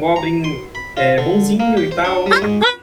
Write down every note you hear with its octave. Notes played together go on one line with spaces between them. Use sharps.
A#5
C6
B5
F4
D3
A#3
G4
C5
D4
G3
G#2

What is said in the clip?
Goblin é, bonzinho e tal.